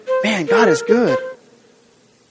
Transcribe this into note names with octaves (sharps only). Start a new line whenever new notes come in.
C5
A#4
A4
A#4
A#4
C5